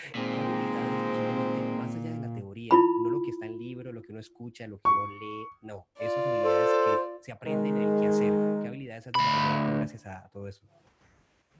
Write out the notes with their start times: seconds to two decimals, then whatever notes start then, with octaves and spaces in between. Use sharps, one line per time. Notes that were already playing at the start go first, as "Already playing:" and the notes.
0.15 A#2 D#3 G#3 C4
2.71 E4 F4 B5
4.85 C#6
5.98 F4 D5
6.43 A4 C5
7.46 D#3 G#3 G#4
9.15 D2 B5